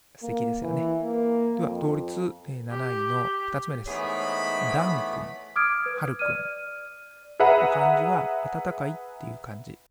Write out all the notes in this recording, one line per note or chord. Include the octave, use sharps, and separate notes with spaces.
A#3
E3
A#3
F2
G4
E3 A3 B3 D#4 G#4 C#5 B5
D6 D#6 F6 G#6 D7
B4
D5 F6 D#7
G#4 B4 E5 F#5 A#5 B5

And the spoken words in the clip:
素敵ですよね。では、同率7位の2つ目です。ダンくん、はるくん。これ漢字は、暖かいっていう漢字。